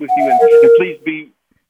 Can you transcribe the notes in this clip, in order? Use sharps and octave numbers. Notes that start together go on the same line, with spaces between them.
F#5
E5
F#5
A#4
A#4